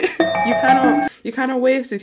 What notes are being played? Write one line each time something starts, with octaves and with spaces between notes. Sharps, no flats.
E5
G#5
E5
G5
D4